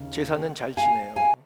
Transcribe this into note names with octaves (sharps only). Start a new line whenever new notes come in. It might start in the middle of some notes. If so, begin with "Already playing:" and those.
Already playing: D#2 C#3
F5 G#5
F5 G#5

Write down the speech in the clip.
제사는 잘 지내요.